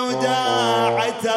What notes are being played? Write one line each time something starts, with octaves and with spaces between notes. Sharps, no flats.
C3
A#2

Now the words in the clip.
وداعة